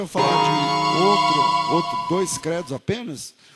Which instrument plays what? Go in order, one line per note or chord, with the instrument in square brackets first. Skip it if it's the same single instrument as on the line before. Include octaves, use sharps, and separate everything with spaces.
[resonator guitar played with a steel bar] D#3 F#3 G#4 [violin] F5 C#6 [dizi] B5